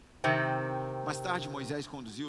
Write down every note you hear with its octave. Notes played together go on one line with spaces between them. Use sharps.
C3 D#3 C4